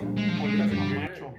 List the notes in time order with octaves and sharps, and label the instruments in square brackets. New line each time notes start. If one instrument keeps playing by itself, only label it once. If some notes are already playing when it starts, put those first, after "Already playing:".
Already playing: [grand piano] A#1 A#2 G3 D4
[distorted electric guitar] G#3
F3
G3
G#3
[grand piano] G2 D3 F3 [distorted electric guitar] G3